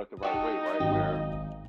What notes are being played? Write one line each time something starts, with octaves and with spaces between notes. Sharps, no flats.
D#4 F#4 G4 A4 D#5
G#1 F#3 G5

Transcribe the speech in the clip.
it the right way, right? Where